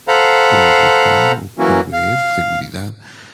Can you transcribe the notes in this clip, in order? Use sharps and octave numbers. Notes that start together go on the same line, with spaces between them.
A4 C5 F5 F#5 A#5 B5
E3 F#3 A#3 C#4 E4 F#4
F5